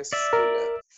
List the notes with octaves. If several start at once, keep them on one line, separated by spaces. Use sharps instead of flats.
D5 E5
A#4